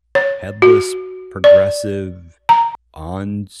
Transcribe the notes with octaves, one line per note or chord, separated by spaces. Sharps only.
C#5
F#4
D5
A#5